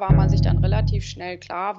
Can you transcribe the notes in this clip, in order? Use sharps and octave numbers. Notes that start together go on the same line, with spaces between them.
G1 C#3 E3